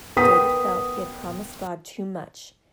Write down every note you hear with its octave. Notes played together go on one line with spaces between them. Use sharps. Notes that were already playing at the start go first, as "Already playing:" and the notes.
B3 A#4 F#5 G5 D#6 B6